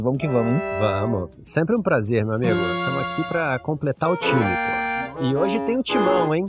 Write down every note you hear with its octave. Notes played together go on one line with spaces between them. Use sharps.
G3 E5
F3 C#5 F5
A#4
F2 C#3 F3 A4 B4 C#6
A#3 D5 F5 G5
E3
C#3
A#2 E3 D4 G#4 C6